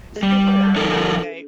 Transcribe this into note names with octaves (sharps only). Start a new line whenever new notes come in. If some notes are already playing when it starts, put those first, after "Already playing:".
G3
F3 D#4 A4 A#4